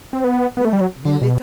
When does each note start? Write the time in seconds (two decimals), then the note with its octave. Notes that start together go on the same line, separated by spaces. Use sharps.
0.13 C4
0.24 B3
0.57 B3
0.65 A3
0.73 G3
0.81 F#3
1.05 D3
1.22 B2